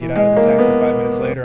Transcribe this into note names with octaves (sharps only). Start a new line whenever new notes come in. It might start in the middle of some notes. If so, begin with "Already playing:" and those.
Already playing: E3
G#3
A#3
B3